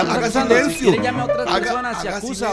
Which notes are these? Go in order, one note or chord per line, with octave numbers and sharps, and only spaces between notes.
E3
F#2
E4
D#7
G#2
C#3
D5
F4
A6
D#6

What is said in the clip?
Estamos haga acusando. Si silencio. quiere llame a otras Haga- personas, se haga acusa.